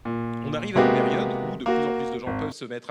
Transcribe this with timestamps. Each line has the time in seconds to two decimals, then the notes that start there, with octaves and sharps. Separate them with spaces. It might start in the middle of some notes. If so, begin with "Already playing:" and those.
0.05 A#2
0.75 C3 G#3 A#3 B3 F#4 G4
1.66 A#3 F#4
2.26 G#1